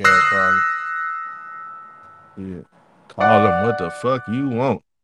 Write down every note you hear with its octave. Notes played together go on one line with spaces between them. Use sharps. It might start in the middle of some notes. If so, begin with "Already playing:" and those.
D#6 E6 F#6 A#6 C7
D5 F#5